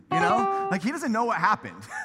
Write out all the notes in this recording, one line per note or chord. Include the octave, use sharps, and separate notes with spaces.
F#4
G#4
F#4
G4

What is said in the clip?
You know? Like he doesn't know what happened.